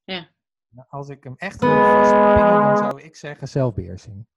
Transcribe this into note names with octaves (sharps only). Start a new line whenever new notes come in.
G#3 B3